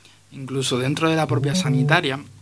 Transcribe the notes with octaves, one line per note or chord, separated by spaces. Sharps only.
B2
C#3
F#3
D3